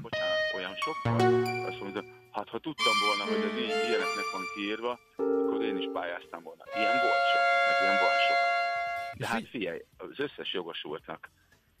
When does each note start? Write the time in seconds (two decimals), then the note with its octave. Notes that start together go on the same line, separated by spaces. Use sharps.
0.13 D#5
0.82 C#6
1.05 A#2
1.19 F#4
1.46 D7
2.79 C6 D6
3.23 G#3 A3
3.65 A4 F5
4.01 D6
5.19 C#4 G4 A4 A#4
6.70 C#5 F5